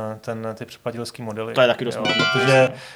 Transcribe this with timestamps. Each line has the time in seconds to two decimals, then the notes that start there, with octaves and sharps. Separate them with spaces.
2.05 E5 F#5 D7 F#7
2.19 C6 D6 F6
2.34 G4
2.48 E7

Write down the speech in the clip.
ten, ty předplatitelský modely. To je taky dost jo, možný, Protože, jasně.